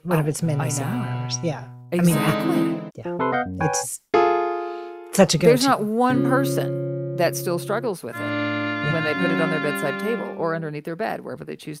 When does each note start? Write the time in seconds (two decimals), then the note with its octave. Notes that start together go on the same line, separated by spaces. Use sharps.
0.41 B2
2.07 D3 E3 G#3 C4 D#4 E4
3.05 F3
3.19 C3 A4 B4 C6
3.32 B3 D#5 F5 F#5 G6
3.46 F#2
3.60 B4 C#5 G5 G#5
4.14 F4 G#4 A4
6.10 C#3 F3 C#4
8.13 A2 D4 F4
9.09 F#3 C#4
9.62 G3